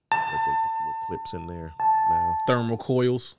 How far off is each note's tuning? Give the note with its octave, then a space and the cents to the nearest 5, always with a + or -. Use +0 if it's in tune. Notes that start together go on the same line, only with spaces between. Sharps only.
A5 +30
A5 -5